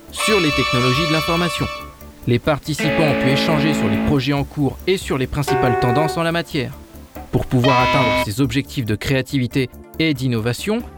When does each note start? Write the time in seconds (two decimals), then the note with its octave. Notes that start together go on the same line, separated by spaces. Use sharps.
0.18 D5 C#6 D6 E6
2.80 A3 C#4
5.48 C3 F#4
7.64 D#5 B5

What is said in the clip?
sur les technologies de l'information. Les participants ont pu échanger sur les projets en cours et sur les principales tendances en la matière. Pour pouvoir atteindre ses objectifs de créativité et d'innovation,